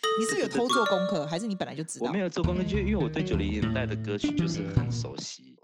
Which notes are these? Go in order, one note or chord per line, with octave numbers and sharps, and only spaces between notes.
A4 D#6 A#6 F#7
A#6
C#6 D6 F6
D5
D#2
G#3
C#2
D#3
F#3
D#2
A2
D4
E3
G2
A#2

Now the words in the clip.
你是不是有偷做功课，还是你本来就知道？我没有做功课，就因为我对九零年代的歌曲就是很熟悉。